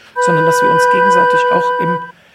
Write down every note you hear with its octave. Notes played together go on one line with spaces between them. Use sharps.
B4 B5 G6